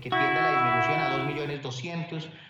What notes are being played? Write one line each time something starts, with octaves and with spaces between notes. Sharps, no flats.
E4 F#4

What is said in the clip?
que tienda a la disminución a dos millones doscientos.